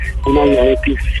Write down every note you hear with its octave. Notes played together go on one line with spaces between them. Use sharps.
B5
C5
D#5